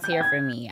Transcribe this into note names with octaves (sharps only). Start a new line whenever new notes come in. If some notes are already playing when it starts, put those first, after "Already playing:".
G6
G5
G#6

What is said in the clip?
tier for me.